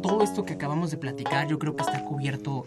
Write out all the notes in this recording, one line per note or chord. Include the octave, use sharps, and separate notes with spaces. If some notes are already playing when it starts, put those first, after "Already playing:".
Already playing: F#2
E4
C#4
F#3
E3
C#3
C#3 C#4
E3 E4
C#3
G#2
B2
C#3
E4
G#2 F#4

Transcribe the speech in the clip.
todo esto que acabamos de platicar, yo creo que está cubierto